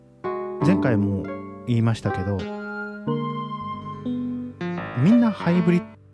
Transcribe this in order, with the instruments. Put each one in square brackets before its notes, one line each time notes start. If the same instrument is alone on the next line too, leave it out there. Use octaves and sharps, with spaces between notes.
[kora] G#3 F#4
G2 A3
C#5 F5
C4 G4
[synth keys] G#3 [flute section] G#5 F6
[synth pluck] D3 A#3 A#4 [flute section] C6
[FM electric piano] B3
[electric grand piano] F3
G#1
D5
F#2
A3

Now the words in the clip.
前回も言いましたけど、みんなハイブリッ